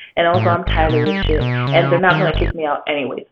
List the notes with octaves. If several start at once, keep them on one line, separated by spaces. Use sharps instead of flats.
A2
G#1
B2
G3
F#1
B2
C#3
D#3
G1